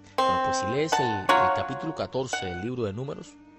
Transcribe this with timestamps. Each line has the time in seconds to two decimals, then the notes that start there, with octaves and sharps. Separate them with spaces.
0.18 C4
0.92 F#5 A5
1.29 F#3 F4 F#4 C#5
2.33 F#5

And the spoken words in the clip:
Bueno, pues si lees el, el capítulo 14 del libro de números,